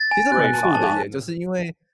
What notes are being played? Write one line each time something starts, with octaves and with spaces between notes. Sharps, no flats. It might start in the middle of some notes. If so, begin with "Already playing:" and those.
Already playing: A6
G#5
F#6
A5
A5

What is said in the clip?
其实很酷的耶，就是因为